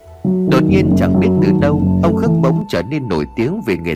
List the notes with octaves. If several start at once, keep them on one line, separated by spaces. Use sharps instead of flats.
F#3
D#3
F#1
F#2
F#3
D#3
F#1
F#2
A3
E3